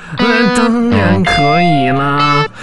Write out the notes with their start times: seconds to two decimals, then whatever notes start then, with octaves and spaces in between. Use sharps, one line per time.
0.20 B3
0.92 G2
1.27 F5
2.20 A4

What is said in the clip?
嗯，当然可以啦。